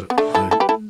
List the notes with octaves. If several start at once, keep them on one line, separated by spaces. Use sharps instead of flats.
B3
A3 D4
E4 A4
E4 A4
G4 B4
E4 A4